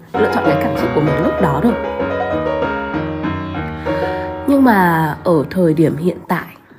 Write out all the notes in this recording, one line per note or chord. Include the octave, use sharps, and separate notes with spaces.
F#2 C#3 F#4 A#4
G#4 B4
F#2 D#3 C#5 F5
C#2 B2
D#2 C#3 B4 D#5
B4 D#5
D#2 C#3 B4 D#5
C#2 C#3 A#4 C#5
G#4 B4
F#2 C#3 A#4 C#5
B4 D#5
D#5 F#5
D#2 D#3 B4 D#5
A#4 C#5
C#2 C#3 A#4 C#5
F2 D#3
F#2 D#3
D#2 D#3
F2 D#3 A#4 C#5
F#4 A#4